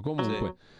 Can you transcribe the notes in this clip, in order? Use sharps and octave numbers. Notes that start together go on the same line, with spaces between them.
F#3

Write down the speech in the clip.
Comunque,